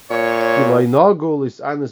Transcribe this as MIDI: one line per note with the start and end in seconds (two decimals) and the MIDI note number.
0.11 0.81 46
0.11 0.71 73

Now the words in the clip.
is